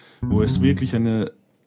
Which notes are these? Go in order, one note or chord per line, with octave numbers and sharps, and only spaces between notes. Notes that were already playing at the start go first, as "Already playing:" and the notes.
B2
F#2
E2
C3
F#2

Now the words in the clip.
wo es wirklich eine,